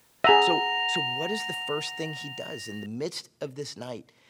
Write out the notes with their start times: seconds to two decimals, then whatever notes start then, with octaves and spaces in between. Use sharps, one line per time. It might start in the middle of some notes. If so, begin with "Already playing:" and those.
0.24 G#4 E5 F#5 A#5 A#6 F7